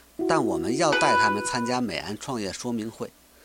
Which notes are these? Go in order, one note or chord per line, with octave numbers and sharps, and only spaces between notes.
E4 F#4
B4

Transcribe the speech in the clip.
但我们要带他们参加美安创业说明会，